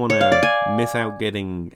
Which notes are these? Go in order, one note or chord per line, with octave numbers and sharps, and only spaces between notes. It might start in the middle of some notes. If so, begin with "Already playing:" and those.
C#5
F5
D5
G#5